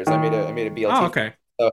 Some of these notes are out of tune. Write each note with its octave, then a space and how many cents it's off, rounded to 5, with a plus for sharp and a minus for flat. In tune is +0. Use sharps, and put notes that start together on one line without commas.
D#3 +20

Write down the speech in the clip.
Is I made a I made a BLT. Oh, okay.